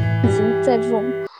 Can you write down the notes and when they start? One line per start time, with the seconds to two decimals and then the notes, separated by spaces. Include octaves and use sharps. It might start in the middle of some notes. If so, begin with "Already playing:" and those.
Already playing: A2 E3
0.24 G2 G3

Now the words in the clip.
已经在这种